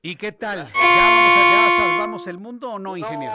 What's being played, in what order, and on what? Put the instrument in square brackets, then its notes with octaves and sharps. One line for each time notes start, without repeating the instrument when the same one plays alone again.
[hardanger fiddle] F4 C#6